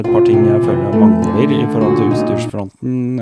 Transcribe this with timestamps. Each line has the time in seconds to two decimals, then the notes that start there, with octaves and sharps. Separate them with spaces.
0.04 C3 F4
0.33 C3
0.63 E3
0.92 A3
1.22 D3
1.51 D3
1.81 A#2 F#4
2.10 A#2 D#4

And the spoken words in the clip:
et par ting jeg føler jeg mangler i forhold til utstyrsfronten.